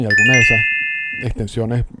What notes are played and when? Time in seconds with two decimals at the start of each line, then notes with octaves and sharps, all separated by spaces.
0.10 A6
0.18 D#7
0.26 F7
0.34 C7
0.41 E7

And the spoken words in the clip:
Y algunas de esas extensiones